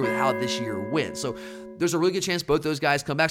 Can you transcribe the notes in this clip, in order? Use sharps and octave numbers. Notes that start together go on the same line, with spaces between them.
A3 F#4 C#5 B5 G#6 C7